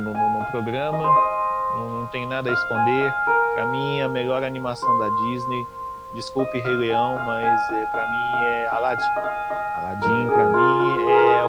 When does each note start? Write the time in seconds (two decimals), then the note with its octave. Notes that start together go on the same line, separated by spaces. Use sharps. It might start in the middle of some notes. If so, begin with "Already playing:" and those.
Already playing: F5
0.15 G#5
0.40 F5
0.93 D#5
1.04 C5
1.16 D#5
2.48 F5
2.74 G#5
3.01 F5
3.27 A#4
4.82 C5
6.39 D#5
6.65 F5
6.90 G#5
7.16 F5
7.43 G#5
7.69 G#5
7.94 F5
8.33 F5
8.72 F5
8.98 G#5
9.16 D#5
9.24 F5
9.50 D#5
10.02 A#4
10.29 G#4
10.54 F4
10.80 F4
11.07 G#4
11.15 A#4
11.21 G#4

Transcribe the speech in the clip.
no, no programa. Não, não tem nada a esconder. Pra mim, a melhor animação da Disney, desculpe Rei Leão, mas é, pra mim é Aladdin. Aladdin, Hum. pra mim, é o